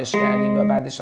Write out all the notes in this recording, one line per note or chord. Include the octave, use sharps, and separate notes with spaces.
G#3